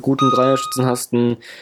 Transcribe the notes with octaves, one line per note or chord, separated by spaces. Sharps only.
D#6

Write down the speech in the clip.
guten Dreierschützen hast, einen